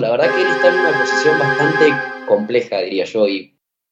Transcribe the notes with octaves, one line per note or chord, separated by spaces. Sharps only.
C4 G4 G#4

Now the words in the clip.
La verdad que él está en una posición bastante compleja, diría yo, y